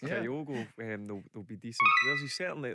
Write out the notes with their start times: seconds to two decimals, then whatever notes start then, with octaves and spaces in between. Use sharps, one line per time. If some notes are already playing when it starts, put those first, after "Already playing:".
1.80 C#6
1.85 D#6
1.91 E6
1.97 B6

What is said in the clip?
Kyogo. Yeah. Um, they'll, they'll be decent players. He's certainly